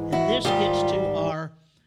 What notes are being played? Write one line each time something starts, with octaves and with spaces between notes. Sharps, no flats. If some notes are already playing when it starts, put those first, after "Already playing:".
Already playing: G#2 E3 G#3
E4 F#4
G#2 D#3 G3 F4 G4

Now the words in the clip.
And this gets to our